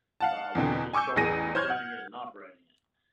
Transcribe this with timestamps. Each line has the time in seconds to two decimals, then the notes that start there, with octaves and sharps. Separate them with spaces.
0.20 F5 F#5 A5
0.55 E2 B2 D3 C4
0.93 G#5 C#6 D6 E6 G6
1.16 A1 E2 G#4 A#6 D#7
1.55 C5 C#5 F6 G6 G#6
1.70 F#5